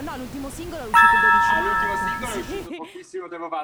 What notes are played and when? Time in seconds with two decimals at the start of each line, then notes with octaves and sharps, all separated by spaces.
0.94 A#5 E6 G#6 A6